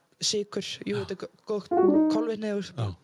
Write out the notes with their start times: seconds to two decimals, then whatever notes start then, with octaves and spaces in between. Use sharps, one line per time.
1.71 F4
1.77 F#4
1.82 G3
1.88 D4
1.94 D#4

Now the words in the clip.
sikur, jú, þetta er gótt kolvetni og Já.